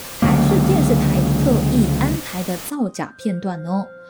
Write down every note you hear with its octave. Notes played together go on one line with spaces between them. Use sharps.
C#2 D3 F#3 A#3